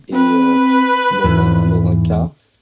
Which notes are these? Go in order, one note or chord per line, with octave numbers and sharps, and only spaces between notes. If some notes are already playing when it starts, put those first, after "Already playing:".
C4 B4
E2 G#2